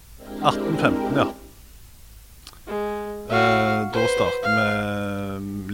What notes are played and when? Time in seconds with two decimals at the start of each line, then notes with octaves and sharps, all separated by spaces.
0.15 G#3 C4 D4 E4 G4 A#4
2.67 G#3
3.29 F#4 F5
3.93 B4 C5
4.43 F5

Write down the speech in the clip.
18.15, ja. Eh, da starter vi